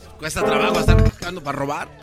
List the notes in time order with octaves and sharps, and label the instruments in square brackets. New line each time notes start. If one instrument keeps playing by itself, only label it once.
[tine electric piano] G#3 A3 C4
[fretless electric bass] F1 G#2 [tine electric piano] A3